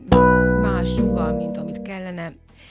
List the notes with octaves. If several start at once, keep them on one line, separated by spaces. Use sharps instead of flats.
B1 B4
G3 A#3